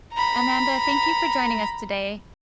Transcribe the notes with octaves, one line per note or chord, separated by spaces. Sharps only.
A#5 B5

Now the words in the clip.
Amanda, thank you for joining us today.